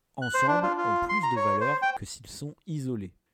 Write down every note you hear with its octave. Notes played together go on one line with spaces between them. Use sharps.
F#6
C5
D4
F4
F4
C6
A#5
C#5
C5
G5